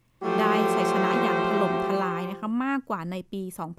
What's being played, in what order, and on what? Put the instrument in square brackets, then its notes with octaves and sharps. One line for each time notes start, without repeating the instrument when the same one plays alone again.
[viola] F3 C5 [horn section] F#3 A3 [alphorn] G4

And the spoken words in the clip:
ได้ชัยชนะอย่างถล่มทลายนะคะมากกว่าในปี